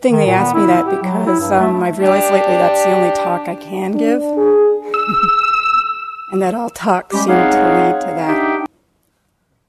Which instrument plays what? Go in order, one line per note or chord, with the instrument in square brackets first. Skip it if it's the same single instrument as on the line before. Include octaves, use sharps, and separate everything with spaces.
[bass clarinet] D#3
A#2
B3
E4
G4
F#3
E4
G2
A3
[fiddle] D4 G4
[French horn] D4
G#4
[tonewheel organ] E6
[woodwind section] G3 G#3 C#4 G4
C4 D#4 G#4 C#5 F5 F#5
D4 D#4 G4 E5 G5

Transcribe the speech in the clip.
thing they asked me that because um, I've realized lately that's the only talk I can give, and that all talks seem to lead to that.